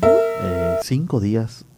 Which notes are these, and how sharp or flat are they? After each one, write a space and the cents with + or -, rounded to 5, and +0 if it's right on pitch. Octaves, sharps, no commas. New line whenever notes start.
A#4 -30 E5 +0